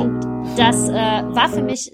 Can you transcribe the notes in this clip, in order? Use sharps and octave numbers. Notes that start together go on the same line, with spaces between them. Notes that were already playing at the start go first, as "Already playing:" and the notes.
Already playing: B1 B2 G#3
B1 B2 G#3
B2 G#3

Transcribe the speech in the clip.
Und das äh, war für mich